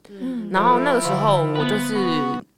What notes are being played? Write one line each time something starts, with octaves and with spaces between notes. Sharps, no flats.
F3 E4 A4
D3 F5 C6
B3 B4
F#4 B5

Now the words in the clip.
嗯，然后那个时候我就是